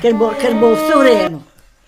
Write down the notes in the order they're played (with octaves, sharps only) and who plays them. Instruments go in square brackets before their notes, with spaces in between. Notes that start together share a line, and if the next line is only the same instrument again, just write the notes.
[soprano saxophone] D4
C#4
D#4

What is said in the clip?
ker, bo, ker bo vse urejeno.